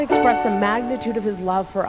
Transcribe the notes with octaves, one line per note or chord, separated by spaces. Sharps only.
D4 F#4 A4 F#5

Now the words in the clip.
expressed the magnitude of His love for